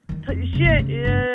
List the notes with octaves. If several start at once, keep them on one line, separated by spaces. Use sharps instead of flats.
D#3 E3
F2
C#3 C#4
G#1 A#3
C#3
G1 D4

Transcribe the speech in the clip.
ta- şey e,